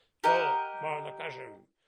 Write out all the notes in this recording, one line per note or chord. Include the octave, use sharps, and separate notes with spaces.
G4 A#4 D#5 F#5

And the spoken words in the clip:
To, moram da kažem,